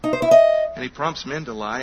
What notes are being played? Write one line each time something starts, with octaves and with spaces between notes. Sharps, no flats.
D#4
C5
E4
D#5